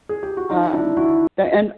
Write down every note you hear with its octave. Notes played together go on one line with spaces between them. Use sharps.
G#4
G4
F#4
D#4 F4
D4 E4
E4 F#4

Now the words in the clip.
Um, the